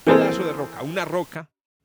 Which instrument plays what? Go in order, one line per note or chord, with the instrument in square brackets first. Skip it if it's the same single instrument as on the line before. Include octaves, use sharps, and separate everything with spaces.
[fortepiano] E3 A#3 C4 G#4 A4 C5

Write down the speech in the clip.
pedazo de roca, una roca,